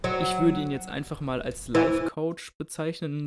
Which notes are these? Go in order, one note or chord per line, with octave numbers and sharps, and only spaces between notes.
F#3
E3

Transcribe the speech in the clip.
ich würde ihn jetzt einfach mal als Life-Coach bezeichnen.